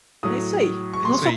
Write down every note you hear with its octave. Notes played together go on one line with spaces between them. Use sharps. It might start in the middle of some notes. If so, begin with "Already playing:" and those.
A2 F#3 D#6
C#6
C6